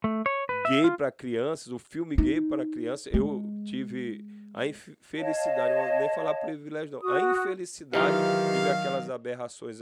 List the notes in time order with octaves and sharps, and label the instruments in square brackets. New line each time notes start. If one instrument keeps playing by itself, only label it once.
[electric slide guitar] A3
C#5
B4
E5
F4
[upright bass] D#4
G#3
[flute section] C#5 D#5 F5 A5
F#4 D#6
[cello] D#3 F#3 [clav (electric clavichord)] E3 D#4 F4 [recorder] G4 [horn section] F5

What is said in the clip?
gay para crianças, o filme gay para crianças. Eu tive a infelicidade, vou nem falar privilégio não, a infelicidade de ver aquelas aberrações